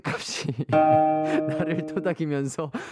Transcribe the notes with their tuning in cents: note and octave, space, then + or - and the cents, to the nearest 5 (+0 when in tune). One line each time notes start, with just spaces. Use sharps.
D#3 -5